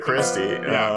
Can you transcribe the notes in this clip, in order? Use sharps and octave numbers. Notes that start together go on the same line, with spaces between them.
F3 B3 B4 C5 D#5 F5 D6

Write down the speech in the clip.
Christie. Yeah.